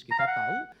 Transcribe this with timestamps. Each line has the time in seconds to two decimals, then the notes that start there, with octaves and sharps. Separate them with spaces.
0.11 A#5
0.19 F5
0.27 F#5